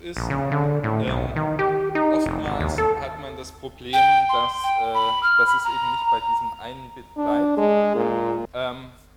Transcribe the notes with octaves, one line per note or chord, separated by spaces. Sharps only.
A#1
C#3
D3
A2
B1
D#3
G4
D#4
F1
G#1
D#2
A4
G5
C6
G5
B5
F6
B5
A#5
D4
G#3
A#2